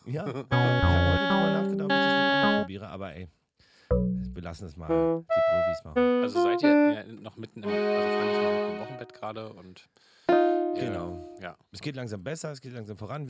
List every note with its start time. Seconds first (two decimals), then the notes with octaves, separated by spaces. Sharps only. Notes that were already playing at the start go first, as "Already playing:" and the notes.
0.52 B2 C#4
0.83 F2
1.30 G3
1.90 C#4
2.43 G#3
3.91 B1
4.89 E3
5.31 E5
5.96 B3
6.35 F4
6.63 D4
7.65 G#3 D#4 F#4 D#5
10.29 D#4 F4